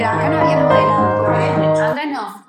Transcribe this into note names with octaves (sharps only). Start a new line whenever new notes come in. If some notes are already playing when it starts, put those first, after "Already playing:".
Already playing: G#2
D#3
F5
D#3 B5
D5
G#2 C5
G#2
D#3
D#3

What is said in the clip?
Pero acá no habías No. modelado. No. Acá no.